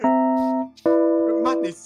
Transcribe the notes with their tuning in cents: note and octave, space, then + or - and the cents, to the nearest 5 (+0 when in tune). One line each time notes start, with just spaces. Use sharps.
C4 -20 E5 +0 A#5 -5
E4 +15 B4 +0 D5 +25